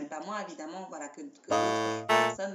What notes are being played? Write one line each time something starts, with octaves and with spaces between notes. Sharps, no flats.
A2 D#5 F5 D#6
A#2 A3